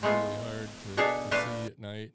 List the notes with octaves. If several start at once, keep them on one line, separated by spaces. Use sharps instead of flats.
G#3 A3 B3 E4 F4
B2 D4 G#4 A4 E5 F5
A#2 A3 D4 B4 F5 A5